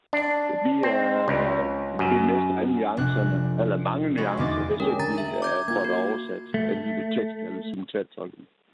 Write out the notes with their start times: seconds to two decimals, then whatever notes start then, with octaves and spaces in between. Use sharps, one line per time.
0.13 D4
0.83 C4
1.28 C#2
1.99 F#2
2.97 F1 D4 F#6
4.17 G#3 B3 C#4 F#4
4.37 E2 D3 A#3 D#4 D6 A6
4.80 G#3 C#4 G4 A#4
4.99 D3 A#5 A6
5.18 E5
5.42 D6 G6 G#6
5.68 A#3 F4 G#6
5.85 F#4
6.54 A3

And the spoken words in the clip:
Vi, øh, vi mister alle nuancerne, eller mange nuancer, hvis ikke vi øh, får det oversat, enten ved tekst eller simultantolkning.